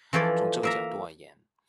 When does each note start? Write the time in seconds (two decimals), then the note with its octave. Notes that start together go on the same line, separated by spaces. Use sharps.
0.13 E3 F3 A4 C#5 D5
0.63 A#3 E5 A#5